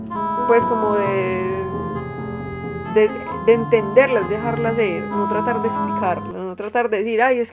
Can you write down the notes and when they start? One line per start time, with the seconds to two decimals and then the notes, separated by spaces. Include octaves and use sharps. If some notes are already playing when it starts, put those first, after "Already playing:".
Already playing: B1 A2
0.10 F4
0.15 G#3 E4
0.37 B3
0.60 B1
0.83 A2
1.01 G#4
1.05 C3 F4
1.27 F1
1.50 F1
1.73 E2
1.95 C3 G#4
2.18 F1
2.40 F1
2.63 E2
2.85 A3 A4
3.08 C4 G#4
3.26 E4
3.31 E2 F4
3.53 D3
3.76 A3
3.98 C4
4.09 A4
4.21 E2 G#4
4.43 D3
4.65 G#3
4.88 G#2
5.10 G#2 E4
5.33 E3
5.48 B3
5.55 G#3
5.62 C4
5.74 G#2 D4
5.88 E4
6.01 G#2 F4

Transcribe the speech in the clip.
pues como de, de, de entenderlas, dejarlas ser, no tratar de explicarla, no tratar de decir, ay, es